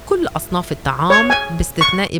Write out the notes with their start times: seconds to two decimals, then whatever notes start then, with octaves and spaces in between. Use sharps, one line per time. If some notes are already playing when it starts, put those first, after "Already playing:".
1.10 C#5
1.30 G#5
1.81 C#6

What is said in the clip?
كل أصناف الطعام باستثناء